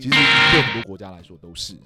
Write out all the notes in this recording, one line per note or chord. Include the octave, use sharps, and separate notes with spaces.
C4 A#4